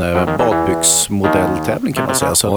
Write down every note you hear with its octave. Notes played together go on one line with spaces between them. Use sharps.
F#2 F#3
D#2 D#3
E2 E3
E2 E3
D#2 D#3
C3
C3
C#3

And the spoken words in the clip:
eh, badbyxmodelltävling kan man säga. Så